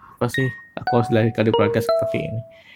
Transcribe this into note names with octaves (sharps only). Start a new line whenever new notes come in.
A#6
F#5
A#4
E5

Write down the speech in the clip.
Apa sih? Aku harus dilahirkan di keluarga seperti ini.